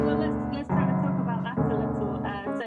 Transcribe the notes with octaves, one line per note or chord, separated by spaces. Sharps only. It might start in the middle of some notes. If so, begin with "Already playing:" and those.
Already playing: E1 D2 D3 A3 D4
G#1 F#2 C#3 F#3
E1 D2 D3 G#3 C#4
G#3 C#4